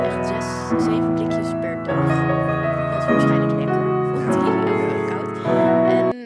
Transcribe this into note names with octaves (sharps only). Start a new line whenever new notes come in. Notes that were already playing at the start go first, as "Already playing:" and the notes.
Already playing: E2 B2 F#3 B3 B4 C#5 D#5 E5
A2 E3 B3
E5
E2 C#3 E3 C#5
D#5
C#5
D#5
E5
D#5
D#5
C#3 E3 G#3 C#4 D#5
F#4
A2 F#3 C#4
A4
G#4
B2 F#3 B3 E4
E4
F#4
F#4